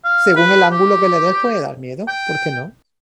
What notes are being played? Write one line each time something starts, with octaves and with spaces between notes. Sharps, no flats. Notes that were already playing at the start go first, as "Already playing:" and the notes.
F5
B4
G4
G5